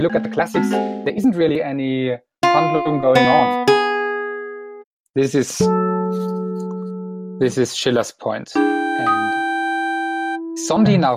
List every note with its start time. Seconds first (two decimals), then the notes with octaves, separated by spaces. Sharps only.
0.10 A3
0.54 G#3 B3 C4 F#4 A5
0.71 G4 A4 C5 D#5 F#5 G#5
2.43 F4
3.15 B3
3.68 G#4
5.60 F#3 A4
8.55 D4 E4 G#4 G5
9.07 D#6
10.85 C#3 F3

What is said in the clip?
look at the classics there isn't really any handlung going on this is this is schiller's point and Szondi now